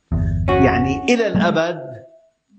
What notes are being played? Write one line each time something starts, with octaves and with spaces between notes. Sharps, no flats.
G1 E2
C#4 F#4
F#3 G#3 A3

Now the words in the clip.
يعني إلى الأبد